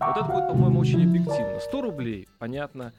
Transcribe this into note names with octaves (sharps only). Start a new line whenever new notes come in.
E5 F#5 G5 A#5 C#6 D6
F#4 F5 F#5
D#2 A2 C3 D#3 G#3 F#4
F3 E4
A#4 D5 A5